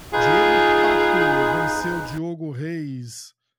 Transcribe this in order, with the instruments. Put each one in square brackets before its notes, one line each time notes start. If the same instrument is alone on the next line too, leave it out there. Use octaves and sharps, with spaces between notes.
[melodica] D#4 B4 [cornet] F4 [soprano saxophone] G#4